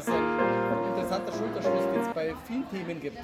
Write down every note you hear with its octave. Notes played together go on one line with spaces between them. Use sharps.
A#3 F4 G#4
A#2 G3 A#3 F4 C5
A#3 C#4 F4
A#3 F4 C5
A#2 G#3 E4
G3 C#4 F4 A#4 C#5
A#3